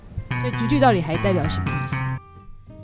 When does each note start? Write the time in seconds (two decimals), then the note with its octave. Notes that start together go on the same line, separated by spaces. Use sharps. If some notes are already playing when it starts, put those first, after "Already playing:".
0.31 B2
0.53 B2
1.14 A2
1.44 F#2
1.66 C3
1.92 C3